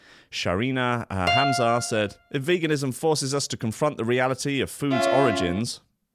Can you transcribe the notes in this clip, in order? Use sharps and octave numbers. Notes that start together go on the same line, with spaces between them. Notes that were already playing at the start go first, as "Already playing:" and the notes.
F5
C#4 F4 E5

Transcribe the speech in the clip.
Shareena uh, Hamzah said, if veganism forces us to confront the reality of food's origins,